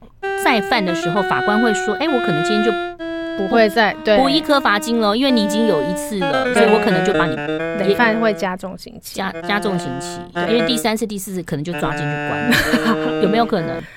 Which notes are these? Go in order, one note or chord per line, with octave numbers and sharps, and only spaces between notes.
G4
D#4
E4
F4
F#4
F4
E4
D#4
D4
C#4
C4
B3
A#3
G#3
F#3
D#3
D#3
D3
D#3
E3
E3
F3
F3
E3
E3
D#3
D3
D#3
D3
D#3
E3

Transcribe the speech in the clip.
再犯的时候，法官会说：“哎，我可能今天就不会再补一颗罚金了，因为你已经有一次了，所以我可能就把你累犯会加重刑期，加加重刑期，因为第三次、第四次可能就抓进去关了，有没有可能？”